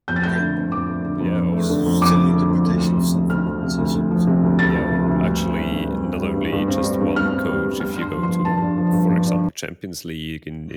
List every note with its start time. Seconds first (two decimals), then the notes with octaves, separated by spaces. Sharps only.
0.08 F2 G6
0.16 A6
0.23 A3 G6
0.40 D3
0.56 F2
0.72 F2 D6
0.88 A3
1.05 D3
1.20 F2
1.36 F2
1.52 A3
1.69 D3
1.85 F2
2.01 F2 D6
2.17 A3
2.33 D3
2.49 F2
2.66 D2
2.81 F3
2.97 C3
3.14 D2
3.30 D2 F6
3.47 F3
3.63 C3
3.78 D2
3.95 D2
4.11 F3
4.27 C3
4.43 D2
4.59 D2 A6
4.75 F3
4.91 C3
5.07 D2
5.23 G2
5.40 C4
5.55 G3
5.72 G2
5.88 G2
6.04 C4
6.20 G3
6.35 G2
6.53 G2
6.68 C4
6.84 G3
7.01 G2
7.16 G2 F6
7.32 C4
7.48 G3
7.64 G2
7.80 G2 F6
7.97 D4 C6
8.13 F3
8.23 C6
8.28 G2
8.45 G2 A5
8.62 D4
8.77 F3
8.93 G2
9.09 G2
9.26 D4